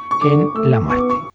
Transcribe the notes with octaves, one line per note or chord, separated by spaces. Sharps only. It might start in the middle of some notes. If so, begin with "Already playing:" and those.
Already playing: C#6
C#6
D3 D6
A3 E6
B3 C#6
D6
C#6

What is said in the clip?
en la muerte.